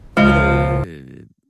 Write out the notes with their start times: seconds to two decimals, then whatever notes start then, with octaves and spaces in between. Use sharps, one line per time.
0.17 C#2 C#3 F3 G#3 D#5